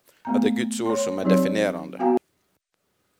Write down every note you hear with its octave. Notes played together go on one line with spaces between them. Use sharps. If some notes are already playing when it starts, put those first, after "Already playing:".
A3 B3 A#5
C#5 C6
F#3 C4 D#4 G4 C#5 D5
B3 F#4 F5 G5 G#5 A#5